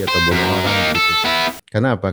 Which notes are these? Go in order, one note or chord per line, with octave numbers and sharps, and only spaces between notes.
C5
F#2
A#3 D#4
A4
B3 E4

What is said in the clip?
atau bunuh orang begitu. Karena apa?